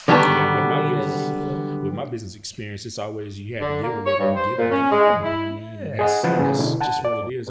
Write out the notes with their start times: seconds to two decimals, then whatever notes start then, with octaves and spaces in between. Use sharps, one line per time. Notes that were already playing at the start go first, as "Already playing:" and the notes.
0.08 D3 D#3 F#3 G3 B3 A5
3.61 D3
3.82 A#3
4.06 C#5
4.19 G2
4.35 C5
4.58 A#2
4.70 C#4
4.91 G#3
5.23 E4
5.99 G#4 D#5 F#5
6.23 C#3 E3 F3 B4 F#5 A6
6.36 A2 C#3 F#3 B3
6.59 B2 D3 E4
6.81 F#5 A5
7.05 D5